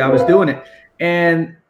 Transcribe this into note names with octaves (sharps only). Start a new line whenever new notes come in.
C4
B4
F5
E5